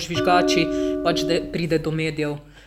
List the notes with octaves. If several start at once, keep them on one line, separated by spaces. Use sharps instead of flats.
D4 F#4 D#5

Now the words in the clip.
žvižgači, pač pride do medijev.